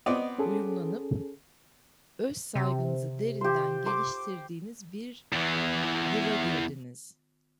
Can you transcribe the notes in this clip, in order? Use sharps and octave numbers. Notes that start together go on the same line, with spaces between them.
B3 C4 D5 D#5
C#4 G#4 A4
C3
G4 C5
C5 D6
E2 E3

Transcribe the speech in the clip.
uyumlanıp öz saygınızı derinden geliştirdiğiniz bir yıla girdiniz.